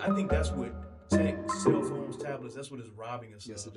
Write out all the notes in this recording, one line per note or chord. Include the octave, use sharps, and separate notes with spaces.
G3 D#6
D#2 A4 C#5 F#5 F6
F#2 G3 E4 F4 D#5 A6
C6 E6 A#6
C#3 A#3 D#4 F4 G4 G#4
A4